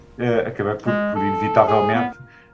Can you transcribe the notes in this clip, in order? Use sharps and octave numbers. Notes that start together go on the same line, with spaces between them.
G#3
A4
G#4
B3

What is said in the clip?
acabei por, por inevitavelmente